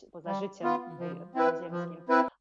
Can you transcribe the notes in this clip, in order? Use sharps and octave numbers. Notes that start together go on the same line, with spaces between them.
G3
B3 F4
F3
C4 E4 B4
F3
C4 E4 B4